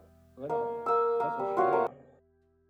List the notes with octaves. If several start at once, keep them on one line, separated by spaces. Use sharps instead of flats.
A#3
A#3 E6
A#3
G3
F4 F#4 C#5 F5
A3 A#3